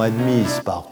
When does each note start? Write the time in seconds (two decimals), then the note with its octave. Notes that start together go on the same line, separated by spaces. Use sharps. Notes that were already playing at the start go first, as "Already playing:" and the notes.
Already playing: C2 A#2 A3
0.18 C2 C#4 D#4
0.44 D4 E4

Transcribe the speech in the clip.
admise par